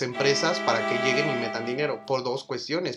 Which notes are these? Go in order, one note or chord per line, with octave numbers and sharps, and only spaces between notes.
G#3 E4 G4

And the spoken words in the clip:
empresas para que lleguen y metan dinero por dos cuestiones.